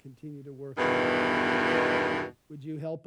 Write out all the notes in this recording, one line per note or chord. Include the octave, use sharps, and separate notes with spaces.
E2 G2 B2 D#3 E3